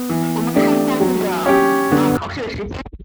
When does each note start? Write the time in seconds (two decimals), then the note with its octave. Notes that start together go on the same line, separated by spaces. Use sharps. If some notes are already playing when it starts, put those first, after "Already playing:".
Already playing: B3
0.09 E3
0.55 A3 D4 G4
1.00 F#3
1.46 C#4 G4
1.92 D3 B3